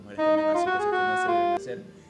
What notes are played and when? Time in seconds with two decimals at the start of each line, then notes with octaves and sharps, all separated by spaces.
0.18 D#4
0.37 D#4
0.54 F4
0.67 F#4
0.79 G#4
0.92 F#4
1.28 F4